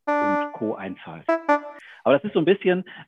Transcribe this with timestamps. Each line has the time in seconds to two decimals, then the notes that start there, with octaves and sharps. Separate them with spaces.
0.08 D4
1.29 E4
1.49 D4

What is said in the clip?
und Co. einzahlt. Aber das ist so ein bisschen,